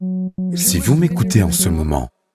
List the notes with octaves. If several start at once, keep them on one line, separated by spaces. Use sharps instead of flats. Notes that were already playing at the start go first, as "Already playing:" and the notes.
Already playing: F#3
F#3
F3
F#3
F3
D#3
F3
F#3
F#3
F3
F#3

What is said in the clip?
Si vous m'écoutez en ce moment